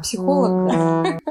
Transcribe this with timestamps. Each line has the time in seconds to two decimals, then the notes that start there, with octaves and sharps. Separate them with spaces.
0.16 F#3
0.71 E3